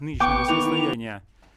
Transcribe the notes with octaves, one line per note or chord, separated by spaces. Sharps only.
B3 G5 C#6 D6
D#3 E3 B3 F7